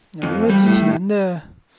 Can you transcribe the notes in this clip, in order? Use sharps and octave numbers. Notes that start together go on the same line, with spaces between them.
F2
G3
A2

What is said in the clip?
啊，因为之前的